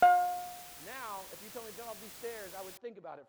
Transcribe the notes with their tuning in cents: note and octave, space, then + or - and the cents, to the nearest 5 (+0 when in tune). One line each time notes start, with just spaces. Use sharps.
F5 +40